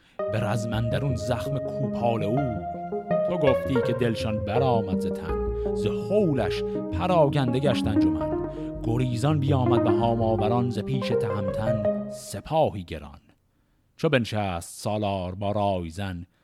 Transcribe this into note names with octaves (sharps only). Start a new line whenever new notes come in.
G3 D#5
G3
A#2
C2
C#3
F2
F2
C#3
G#3
G#3
G#2
D#3
D#2 F5
F3
F3
G#3
F3 D#5
F3
F2 C#5
F2
A#4
C#3 C5
C#3
F2
F2
G2 A#4
G3
G3
G3
A#1 G#4
A#1
G3
A#1
A#1
A#2
A#1
G3
C3 D#4
F2
D#3
F2
F2 C#4
G3
C#4
F2
D#4
F2
G1 D#4
F4
G1
D#4
D#3
G1
G2
G2
G2
G2
F3 F4
D#4
G#3 F4
G#1
G2
G2 G4
G2
G3
G3
C5
C3 A#4
G3 C5
G1 C#5
C3 D#5
G#3 D#5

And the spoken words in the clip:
به رزمندرون زخم کوپال اوی. تو گفتی که دلشان برآمد ز تن ز حولش پراگنده گشت انجمن. گریزان بیامد به هاماوران ز پیش تهمتن سپاهی گران. چو بنشست سالار با رایزن